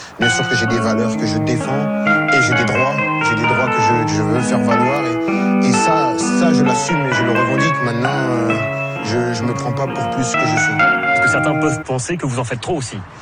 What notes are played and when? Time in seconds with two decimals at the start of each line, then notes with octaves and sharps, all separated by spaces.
0.21 F3 F#5
0.68 A3 C#4
1.14 D#3
1.61 G#3 C#4
2.06 D#3 F5
2.28 F5
2.52 C#4 F#5
2.56 G#3
2.75 C5
2.98 D#3 C5
3.21 A#4
3.44 G#3 A#4
3.47 B3
3.67 A4
3.90 D#3
4.36 G#3 B3
4.71 A4
4.82 E3 G#4
5.28 G3 B3
5.74 E3 A4
6.21 G3 B3
6.66 C#3 A4
6.89 A#4
7.12 E3 G#3 B4
7.35 C5
7.58 C#3 C#5
8.04 E3 G#3 F#5
8.50 C#3 E5
8.96 F3 A#3
9.42 C#3
9.88 F3 A#3
10.34 D#3 E5
10.57 F#5
10.79 F#3 A#3 C#4 F5
11.03 F5
11.26 D#3